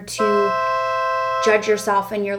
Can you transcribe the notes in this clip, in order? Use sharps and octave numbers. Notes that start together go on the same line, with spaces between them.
C5 E5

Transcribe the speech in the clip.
to judge yourself and your